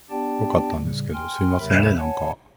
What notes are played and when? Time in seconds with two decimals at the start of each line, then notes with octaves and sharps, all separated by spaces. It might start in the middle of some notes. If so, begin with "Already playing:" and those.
0.10 B3 D4 G4 D5 G5 A5
0.74 A2 C#3 G3
1.13 G5 G#5 C6 F6
1.59 D#2 C3 F#3 A#4 E5 B5
1.98 C#5 F#5 G#5 A5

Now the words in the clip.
よかったんですけど、すいませんね、なんか、